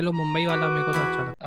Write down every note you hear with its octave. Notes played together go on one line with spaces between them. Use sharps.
A#5
F#4 B4 D6
E2 E4 B5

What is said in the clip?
लो मुंबई वाला मेरे को तो अच्छा लगता